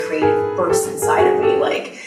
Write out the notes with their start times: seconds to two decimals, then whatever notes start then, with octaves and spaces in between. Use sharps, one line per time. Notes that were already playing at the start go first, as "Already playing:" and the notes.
Already playing: A4 B4
0.22 G#4 A#4
0.70 G4 A4
1.02 G#4 A#4
1.18 F#4 G#4
1.43 G4 A4